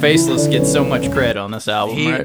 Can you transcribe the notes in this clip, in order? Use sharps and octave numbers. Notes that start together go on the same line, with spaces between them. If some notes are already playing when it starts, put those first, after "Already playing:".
Already playing: C#3
E3 E4
D3 D4
B3
B1 C#4
B3
E1 C#4